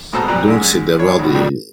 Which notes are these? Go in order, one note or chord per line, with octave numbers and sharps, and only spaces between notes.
C2 G#2 B2 A4 C5 A#5
A#2 G3 A#5 F#6
F#2 G#3
D4 C#5
C#2 B2
F2 D#3 F#3 G3